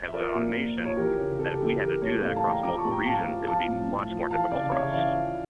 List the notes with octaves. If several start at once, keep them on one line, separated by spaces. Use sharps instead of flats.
E5
F3 A#4 D5
A#2
A#2
F3
C#5
E3 G4 A#4
C#3
C#3 A4
G4
E3
A4
E3 G4 A#4
A2 A4 C#5
A2 D5 F5
F5 A5
E3
G5 A#5
F3 A#5 D6
A5 C#6
A2
G5 A#5
A2 F5 A5
F3
F3 F5 A5
A2
A2
F3
E3 F5 A5
C#3 D5 F5
C#3 C#5 E5
E3 D5 F5
F3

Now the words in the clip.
heavily on automation that if we had to do that across multiple regions, it would be much more difficult for us.